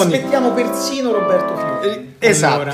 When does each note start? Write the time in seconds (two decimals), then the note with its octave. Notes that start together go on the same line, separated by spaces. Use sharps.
0.19 G3 C4 E4
0.64 C#5
1.09 A3 C4 E4 D5
1.54 D#5